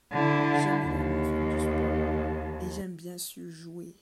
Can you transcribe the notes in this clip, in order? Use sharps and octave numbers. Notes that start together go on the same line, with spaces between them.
D3 E4
D#2